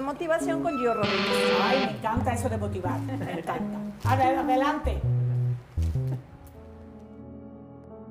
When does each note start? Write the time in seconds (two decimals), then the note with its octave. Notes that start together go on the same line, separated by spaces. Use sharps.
0.40 C#3
0.69 E6
1.04 G3 G#3
1.30 B4
1.63 G5
2.16 F#2 A2 G#3
2.85 A2 C#4
3.60 G#3
4.04 G#2
4.23 E4
4.43 D4
4.84 C#2
5.03 B2
5.77 E2
5.95 C3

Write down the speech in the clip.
motivación con Gio Rodríguez. Ay, me encanta eso de motivar, me encanta. Adel- Adelante.